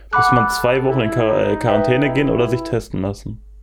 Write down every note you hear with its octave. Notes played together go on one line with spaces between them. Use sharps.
A4 F#5 B5 D6 F#6
E4
D#4
B4 E5 G5
E4